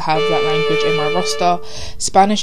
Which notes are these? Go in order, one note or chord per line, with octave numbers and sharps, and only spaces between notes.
A4 D5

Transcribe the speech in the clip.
have that language in my roster. Spanish